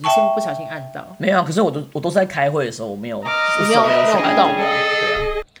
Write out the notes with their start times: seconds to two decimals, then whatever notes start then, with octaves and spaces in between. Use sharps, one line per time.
0.04 E5 G5 A5 C#6
3.24 D#5 A#5 D6 F6
3.85 A#4 B4 E5
4.18 G3 C#4 D4 G#4
4.59 A4 D#5